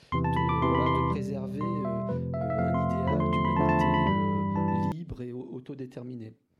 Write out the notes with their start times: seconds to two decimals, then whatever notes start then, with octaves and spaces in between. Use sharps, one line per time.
0.12 E2 C3 E3 C6
0.24 A5
0.37 B5
0.49 D6
0.62 E2 C3 E3 C6
0.75 B5
0.86 C6
1.10 B2 G3
1.60 B2 G3 C6
1.85 E5
2.09 F2 C3 F3 A3 B4
2.34 E5
2.41 F5
2.50 E5
2.58 F2 C3 F3 A3 F5
2.74 C6
3.07 E2 D3 F3 A3 B5
3.20 C6
3.33 C6
3.45 B5
3.56 E2 D3 F3 A3 A5
3.69 A5
3.81 B5
3.94 B5
4.06 G2 E3 G3 B5
4.55 G2 E3 G3 A5
4.68 A5